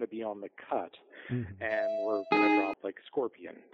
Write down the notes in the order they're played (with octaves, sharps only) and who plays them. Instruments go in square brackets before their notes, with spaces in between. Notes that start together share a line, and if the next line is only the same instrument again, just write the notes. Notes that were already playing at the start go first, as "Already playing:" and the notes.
[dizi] E5
[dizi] D#4 [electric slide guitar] G#4